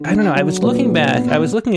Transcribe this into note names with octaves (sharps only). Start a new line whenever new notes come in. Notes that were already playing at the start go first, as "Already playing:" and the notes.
Already playing: D3
D4
F#3
A#2 B4
A#2
B3